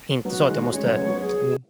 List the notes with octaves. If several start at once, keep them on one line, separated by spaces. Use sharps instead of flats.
F#3 B3 F#4
D#3 G#3
G#3 C#4 C#5
F#3 B3
G#3 C#4
F#3 B3
G#4